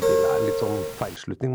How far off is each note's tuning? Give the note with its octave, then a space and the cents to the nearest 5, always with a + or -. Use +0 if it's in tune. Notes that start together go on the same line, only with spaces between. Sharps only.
A#4 -35 C#5 -40